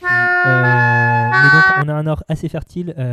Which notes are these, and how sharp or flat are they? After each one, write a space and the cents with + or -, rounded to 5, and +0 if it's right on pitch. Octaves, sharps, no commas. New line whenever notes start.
F4 +40
A5 -45
F#4 +45